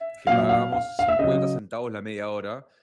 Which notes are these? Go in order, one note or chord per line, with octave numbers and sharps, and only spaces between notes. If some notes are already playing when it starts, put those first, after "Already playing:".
Already playing: E5
A#2 F#3 F5
E5
F5
F5
F5
E5
C#3 F#3 D#5